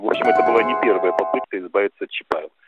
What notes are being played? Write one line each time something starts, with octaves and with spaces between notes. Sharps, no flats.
E5
F#5
C5
G#4
C5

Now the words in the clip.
В общем, это была не первая попытка избавиться от Чапаева.